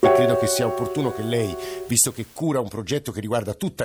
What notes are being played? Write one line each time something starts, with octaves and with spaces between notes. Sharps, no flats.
F#4 G4 C#5 E5 F#5 G5